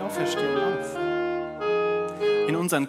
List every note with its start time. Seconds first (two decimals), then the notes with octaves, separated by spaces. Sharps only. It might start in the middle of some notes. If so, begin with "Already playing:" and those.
Already playing: G2 D#3
0.13 F4
0.33 D#2 C#3 G#4
0.54 G4
0.95 D#2 D#3 F4
1.58 F2 D#3 G#4
2.20 G#2 D#3 G#4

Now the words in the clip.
Auferstehung auf? In unseren